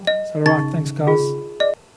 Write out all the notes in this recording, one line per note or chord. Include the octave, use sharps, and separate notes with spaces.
D#5
A1 C#3 D#4 C#6 A6
F4 G#4
D5 D#5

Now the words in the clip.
Is that all right? Thanks, guys.